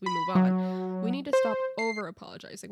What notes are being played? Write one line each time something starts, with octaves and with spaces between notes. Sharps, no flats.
B5
F#3
C5
C7